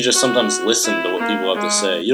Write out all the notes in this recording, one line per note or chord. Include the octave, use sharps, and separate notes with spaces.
F#4
E4
A#3
G#3